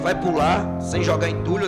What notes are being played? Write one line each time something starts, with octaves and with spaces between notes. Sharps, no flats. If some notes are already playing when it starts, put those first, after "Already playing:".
Already playing: C2 C3 D#3 C#5
G5
F5
F1 F2 C3 F3 D#5
G#1 G#2 D#3
F3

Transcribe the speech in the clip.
vai pular, sem jogar entulho,